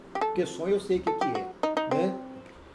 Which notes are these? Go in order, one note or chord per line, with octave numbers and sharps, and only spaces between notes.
G4
A4
A4
G4
F#4
D#4
D#4
C4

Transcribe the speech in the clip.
Porque sonho eu sei o que, que é, né?